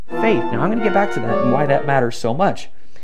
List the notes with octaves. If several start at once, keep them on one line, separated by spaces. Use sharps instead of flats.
E3 B3 E4 F4 A5
G3 D4 F4
F4 A#4 F5 F#5
F#3 G#3 C#5 D5
D#4 A4 A#4